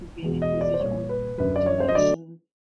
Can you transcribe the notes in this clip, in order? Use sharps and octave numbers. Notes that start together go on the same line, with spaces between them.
E2 B2 G#3
D#5
D5
C5
A#2 G3 C#5
B4
F#2 D3 F#3 B4
D5
C#5
C5
D#5
D3 F#3 A3 D5